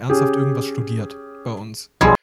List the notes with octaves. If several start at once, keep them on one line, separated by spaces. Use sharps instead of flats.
C#4 G4 G#4
B1 F3 G3 G#4 B5 C6 G#6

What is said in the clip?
ernsthaft irgendwas studiert bei uns.